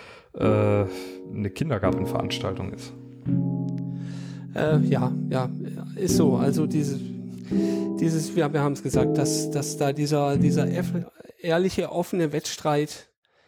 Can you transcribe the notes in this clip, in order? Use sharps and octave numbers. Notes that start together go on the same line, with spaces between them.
G#3 C#4 F#4 A#4
B2 G#3 C#4 F4 A#4
C3 F3 G#3 C#4
D3 F#3 B3
A#2 F#3 B3 D4 G4
G3 C4 E4 G#4
D#3 G#3 C4 F4 A4
C3 F3 A3 C4